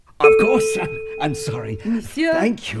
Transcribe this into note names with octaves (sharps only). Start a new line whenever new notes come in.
A4 D#7